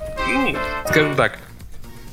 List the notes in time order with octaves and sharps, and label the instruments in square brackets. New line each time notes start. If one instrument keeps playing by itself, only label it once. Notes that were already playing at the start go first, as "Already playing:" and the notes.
Already playing: [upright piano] D#5
[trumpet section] C4 G4 C5
A3 D4 A4 C5
[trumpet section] G3 A#3 D4 F#4 [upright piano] D#5